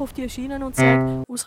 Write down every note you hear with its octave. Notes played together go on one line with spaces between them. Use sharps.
C3